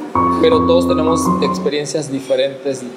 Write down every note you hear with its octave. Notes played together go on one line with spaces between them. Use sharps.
F2 C#6
F2 C#6
D#3 D#6
C#6
F#3 C6
C6